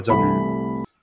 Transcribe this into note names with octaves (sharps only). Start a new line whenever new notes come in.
C2 C3 E3 A3 B5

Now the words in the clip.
dire du,